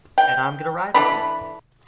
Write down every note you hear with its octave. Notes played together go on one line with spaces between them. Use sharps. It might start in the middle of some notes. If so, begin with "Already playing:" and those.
G5
E3 D4 A4 B5